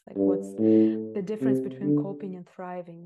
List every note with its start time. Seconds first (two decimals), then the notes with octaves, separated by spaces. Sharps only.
0.16 G2
0.58 A2
1.41 C3
1.83 D3